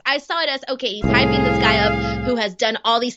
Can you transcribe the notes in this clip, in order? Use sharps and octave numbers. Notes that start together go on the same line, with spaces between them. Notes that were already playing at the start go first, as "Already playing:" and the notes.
C2 A2 G#4 F5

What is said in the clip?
I saw it as okay, he's hyping this guy up who has done all these